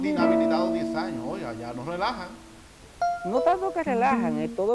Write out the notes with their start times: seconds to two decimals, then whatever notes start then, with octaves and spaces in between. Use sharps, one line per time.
0.18 A3 A#3 E4 C#5 D5 E5
3.02 F5
3.35 B4 E5
3.87 G3
4.11 A#3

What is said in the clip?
inhabilitado 10 años. Oiga, ya nos relajan. No tanto que relajan, eh, todo